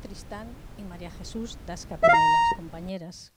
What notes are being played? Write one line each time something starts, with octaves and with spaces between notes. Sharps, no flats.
E5
F5
A#5